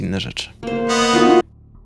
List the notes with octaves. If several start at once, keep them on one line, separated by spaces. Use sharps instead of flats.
A#3 C5
B3 D#5
D#4 F4 F#4